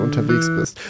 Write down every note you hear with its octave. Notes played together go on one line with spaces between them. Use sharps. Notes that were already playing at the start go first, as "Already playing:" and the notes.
Already playing: D3
E3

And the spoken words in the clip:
unterwegs bist.